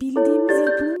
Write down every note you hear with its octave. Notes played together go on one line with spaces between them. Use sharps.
E4 A4 C#5
G4 D5 A6
G6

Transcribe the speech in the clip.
bildiğimiz yapının